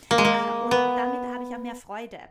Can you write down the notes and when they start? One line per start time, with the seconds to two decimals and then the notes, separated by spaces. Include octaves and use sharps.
0.11 A#3
0.18 G#3
0.25 A#3
0.71 B3